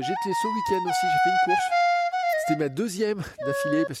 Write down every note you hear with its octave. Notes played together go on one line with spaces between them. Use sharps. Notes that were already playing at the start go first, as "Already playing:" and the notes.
F#5
A#5
A#5
B5
A#5
G#5
F#5
G#5
F#5
F5
F#5
F5
D#5
F5
D#5
C#5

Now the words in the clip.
j'étais ce week-end aussi, j'ai fait une course. C'était ma deuxième d'affilée, parce